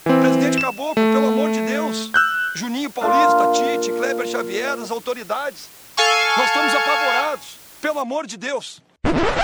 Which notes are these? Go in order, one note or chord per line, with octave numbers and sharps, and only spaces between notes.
E3 C4
E7
A3
E6 F#6 G6
A#2 D4 F4 F5
A4 F5 G#5 C#6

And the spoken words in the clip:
Presidente Caboclo, pelo amor de Deus. Juninho Paulista, Tite, Kleber Xavier, as autoridades. Nós estamos apavorados, pelo amor de Deus.